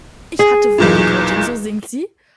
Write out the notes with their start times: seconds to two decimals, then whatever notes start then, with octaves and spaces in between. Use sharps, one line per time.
0.39 G#4
0.78 B1 E2 A#2